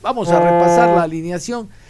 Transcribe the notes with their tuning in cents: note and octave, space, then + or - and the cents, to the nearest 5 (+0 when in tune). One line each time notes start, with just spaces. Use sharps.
F3 -25